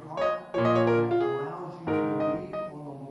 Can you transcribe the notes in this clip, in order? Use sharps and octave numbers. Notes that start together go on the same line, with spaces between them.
C#5
D#5
A#2 F3 C#5
D#5
C#5
A#4
F4
G#4
G#2 D#3 A#4
D#5
D#5